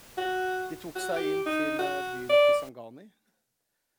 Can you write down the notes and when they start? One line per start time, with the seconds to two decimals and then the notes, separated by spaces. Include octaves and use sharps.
0.18 F#4
0.96 F#4
1.16 G4
1.46 D#4
1.79 F#4
2.30 D5